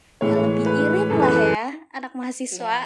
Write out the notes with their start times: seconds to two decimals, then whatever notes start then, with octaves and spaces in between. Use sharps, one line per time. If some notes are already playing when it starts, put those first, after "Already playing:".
0.21 A2 E3 G#3 C#5
0.66 B4
1.10 F#2 E3 G#3 A4
1.22 B4
1.36 A4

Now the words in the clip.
ya lebih irit lah ya anak Iya, mahasiswa.